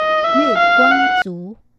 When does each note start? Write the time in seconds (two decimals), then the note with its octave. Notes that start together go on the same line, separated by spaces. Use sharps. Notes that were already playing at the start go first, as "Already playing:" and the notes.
Already playing: D#5
0.24 E5
0.58 F5
0.91 F#5